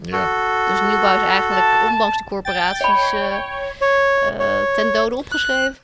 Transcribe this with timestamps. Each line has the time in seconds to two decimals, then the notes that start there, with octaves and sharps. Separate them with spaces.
0.13 F#4 A4
1.53 A5
2.45 G5 A6
2.81 C#5 D#5 B5
3.81 C#5
4.40 C#5
5.32 F#6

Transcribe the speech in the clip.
Ja. Dus nieuwbouw is eigenlijk, ondanks die corporaties, eh, eh, ten dode opgeschreven.